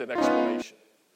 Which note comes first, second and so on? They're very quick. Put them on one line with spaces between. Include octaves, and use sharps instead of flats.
F4 D#4 C#4 B3